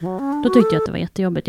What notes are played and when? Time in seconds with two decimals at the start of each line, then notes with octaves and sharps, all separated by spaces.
0.01 E3
0.06 F#3
0.19 C#4
0.33 D4
0.47 F#4
0.61 A4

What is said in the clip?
Då tyckte jag att det var jättejobbigt.